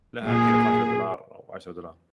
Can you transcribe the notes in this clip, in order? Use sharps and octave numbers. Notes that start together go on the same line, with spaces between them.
A#2 G#4